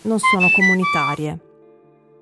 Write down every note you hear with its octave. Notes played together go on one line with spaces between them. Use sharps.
C6
E7
B6
D6